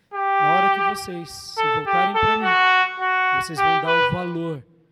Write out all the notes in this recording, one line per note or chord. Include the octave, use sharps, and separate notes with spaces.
G4
A4
G4
A4
F#4
F#4
G4
B4